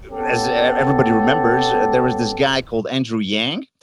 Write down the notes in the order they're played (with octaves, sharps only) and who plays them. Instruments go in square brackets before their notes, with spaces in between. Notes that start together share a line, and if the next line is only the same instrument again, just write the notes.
[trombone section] B3 C#4 G4 A4